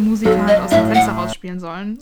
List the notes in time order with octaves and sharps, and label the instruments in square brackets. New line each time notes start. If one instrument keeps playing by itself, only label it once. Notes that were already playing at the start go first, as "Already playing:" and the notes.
[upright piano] B1 [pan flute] A4
[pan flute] D#5
[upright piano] A2 [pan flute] E5
[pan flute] F#5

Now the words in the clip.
Musiker halt aus dem Fenster rausspielen sollen.